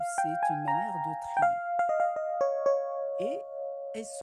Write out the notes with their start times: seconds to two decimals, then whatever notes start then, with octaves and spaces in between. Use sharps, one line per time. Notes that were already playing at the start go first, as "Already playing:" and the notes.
Already playing: F5
0.18 G5
0.43 G#5
0.68 A#5
1.37 G5
1.42 F5
1.79 F5
1.89 D#5
2.00 F5
2.16 D#5
2.41 C#5
2.66 C#5